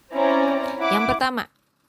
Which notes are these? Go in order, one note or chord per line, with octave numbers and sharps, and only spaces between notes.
C4 C#4 E4 C5 D5 A#5
E4 F#5 D6